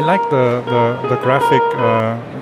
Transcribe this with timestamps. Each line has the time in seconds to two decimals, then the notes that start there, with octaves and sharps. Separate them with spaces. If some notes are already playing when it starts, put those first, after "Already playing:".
Already playing: A#4
0.67 A#4
1.04 G#4
1.23 B4
1.41 A#4
1.78 B4